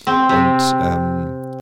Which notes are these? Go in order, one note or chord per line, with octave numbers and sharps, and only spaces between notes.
C4
C3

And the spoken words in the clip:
Und ähm,